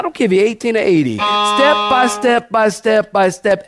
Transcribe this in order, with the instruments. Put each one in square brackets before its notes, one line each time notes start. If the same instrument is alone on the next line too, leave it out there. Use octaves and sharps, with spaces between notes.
[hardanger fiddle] G#3